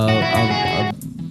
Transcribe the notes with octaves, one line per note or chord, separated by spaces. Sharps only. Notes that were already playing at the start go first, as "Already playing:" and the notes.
F#4
E4
F#4
G#4
F#4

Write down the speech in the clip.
a, a